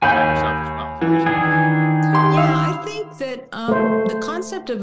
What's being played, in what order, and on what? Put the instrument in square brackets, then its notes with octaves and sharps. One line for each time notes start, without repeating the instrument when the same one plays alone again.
[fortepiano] D#2 [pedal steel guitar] G#5 B5 G6
[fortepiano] E3
[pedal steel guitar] D#3 D4 G#4
[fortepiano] G4 C6
E4 F5 E6
[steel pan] A3 C5